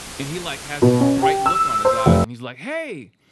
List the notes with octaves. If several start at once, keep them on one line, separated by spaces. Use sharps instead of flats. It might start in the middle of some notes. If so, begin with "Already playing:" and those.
B2
C#4
G4
E6
C5
F1